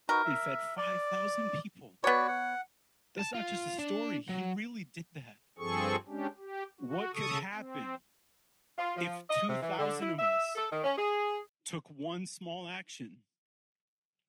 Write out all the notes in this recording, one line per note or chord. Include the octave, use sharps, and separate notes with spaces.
D#4 F#4 A#4 B4
E5
D5
B3 F#4 B4 C#5 D5
F#5
A5
F4
D4
F#3
G2 F3 C4 G#4 A4 C#6
G#3 C#4 D4 G4
G4
F#4
C#3 A4 C#6 D#6
C4
F4
F3
D#5
C3
E3
D3
E4
E5
A4
D#3
C#4
G#4